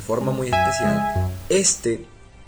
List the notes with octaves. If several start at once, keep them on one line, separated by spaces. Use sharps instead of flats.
C#3 G#3
F#2 E5 G#5
C#3 G#3
F#2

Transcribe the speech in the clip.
forma muy especial, este